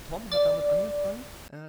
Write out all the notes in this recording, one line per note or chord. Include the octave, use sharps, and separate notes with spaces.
D5